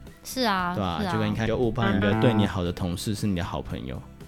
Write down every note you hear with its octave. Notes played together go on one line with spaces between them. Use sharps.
G3
F#2
G#3
A2